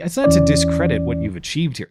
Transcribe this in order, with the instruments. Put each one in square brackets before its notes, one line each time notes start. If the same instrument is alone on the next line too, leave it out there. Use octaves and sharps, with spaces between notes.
[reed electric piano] E2 E3 C#4 D5